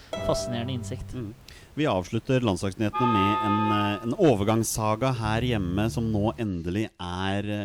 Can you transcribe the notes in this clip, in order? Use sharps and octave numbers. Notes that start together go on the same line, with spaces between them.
G2 G3 E5
A5 D#6
D2